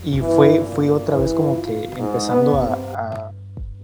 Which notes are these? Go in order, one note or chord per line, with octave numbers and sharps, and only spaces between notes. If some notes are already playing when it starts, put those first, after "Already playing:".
E3
A#2
E3
F4
G#2
B3
C3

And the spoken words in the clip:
Y fue, fui otra vez como que empezando a,